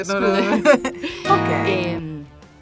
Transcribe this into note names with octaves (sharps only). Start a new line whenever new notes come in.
F4
G#2 E3 A#3 F#4 D#5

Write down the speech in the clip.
scusa. ok. E, mm,